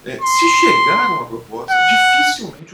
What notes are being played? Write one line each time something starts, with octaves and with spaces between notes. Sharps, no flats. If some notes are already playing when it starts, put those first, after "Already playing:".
C6
F#5